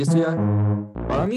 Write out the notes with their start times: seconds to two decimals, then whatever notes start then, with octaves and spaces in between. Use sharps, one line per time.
0.07 E3
0.37 G#2
0.95 A#1